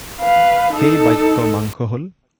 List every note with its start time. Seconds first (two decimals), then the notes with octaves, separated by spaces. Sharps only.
0.21 B4 F5
0.73 D#4 A4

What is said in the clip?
সেই বাক্য মাংস হ'ল